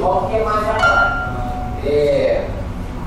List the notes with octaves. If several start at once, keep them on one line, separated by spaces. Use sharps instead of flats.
F#5 F6